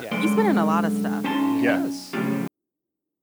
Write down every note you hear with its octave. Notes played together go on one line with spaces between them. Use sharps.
C2 F#2 D3 G#3 D5 C6
B1 C#4 D#4 A5 C6
F#2 A2 C#3 F3 G3